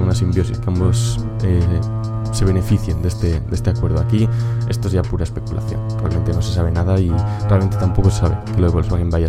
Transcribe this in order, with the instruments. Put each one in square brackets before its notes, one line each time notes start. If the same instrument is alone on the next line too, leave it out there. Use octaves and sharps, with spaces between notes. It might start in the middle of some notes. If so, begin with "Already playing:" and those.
Already playing: [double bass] A#2
A#2
A2
A#2
A2
G#2
G#2
G#2
G#2
A2